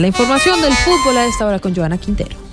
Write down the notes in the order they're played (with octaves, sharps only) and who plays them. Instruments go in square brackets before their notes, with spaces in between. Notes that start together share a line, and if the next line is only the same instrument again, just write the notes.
[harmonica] F#4
D#5
A4
B3
C6